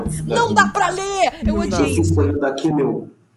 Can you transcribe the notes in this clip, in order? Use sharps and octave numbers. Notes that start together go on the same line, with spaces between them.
D#3
G#3
F#2